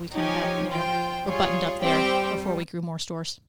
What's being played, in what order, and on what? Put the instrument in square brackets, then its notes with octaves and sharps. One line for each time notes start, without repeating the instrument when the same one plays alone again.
[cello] F3 [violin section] D#4 G4 C#5 G#5
[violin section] F4 C5 G5
[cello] G3 [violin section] F4 G#4 C#5
[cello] G3 [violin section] C4 G4 C5 G5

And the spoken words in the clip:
we kind of had, you know, we're buttoned up there before we grew more stores.